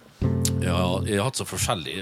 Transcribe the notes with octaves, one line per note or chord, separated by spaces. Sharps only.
F#2 C3 A3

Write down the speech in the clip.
Ja, jeg har hatt så forskjellig.